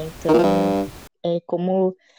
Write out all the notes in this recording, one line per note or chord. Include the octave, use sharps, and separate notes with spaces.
D#3
A#2
F3
G2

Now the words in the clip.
Então, é como